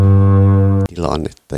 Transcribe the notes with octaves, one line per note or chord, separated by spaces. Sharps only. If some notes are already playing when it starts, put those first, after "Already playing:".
Already playing: G2